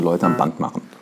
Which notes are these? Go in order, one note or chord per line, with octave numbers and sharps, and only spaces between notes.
B2 E6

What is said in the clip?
Leute am Band machen.